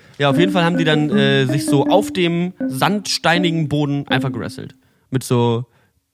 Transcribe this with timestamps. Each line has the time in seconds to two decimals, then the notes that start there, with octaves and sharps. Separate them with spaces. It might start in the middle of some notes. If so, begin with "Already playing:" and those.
0.31 C4
0.37 D4
0.75 C4
0.93 A#3
1.12 G#3
1.49 D#4
1.68 D4
1.86 D4
2.61 C4
3.36 D4
4.10 C4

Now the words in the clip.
Ja, auf jeden Fall haben die dann äh, sich so auf dem sandsteinigen Boden einfach gerasselt. Mit so